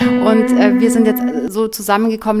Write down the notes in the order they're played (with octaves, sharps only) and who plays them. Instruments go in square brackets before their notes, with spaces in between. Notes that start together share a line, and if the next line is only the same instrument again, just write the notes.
[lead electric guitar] B3